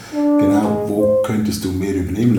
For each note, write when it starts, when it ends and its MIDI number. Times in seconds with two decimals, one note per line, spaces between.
0.12 0.58 62
0.60 0.84 56
0.97 1.22 72